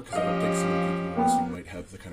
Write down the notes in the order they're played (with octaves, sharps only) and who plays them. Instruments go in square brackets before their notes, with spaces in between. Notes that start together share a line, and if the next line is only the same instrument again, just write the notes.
[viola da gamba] F3 C#4 G4 [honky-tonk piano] D#5 F5
[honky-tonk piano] A#3 B3 [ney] G5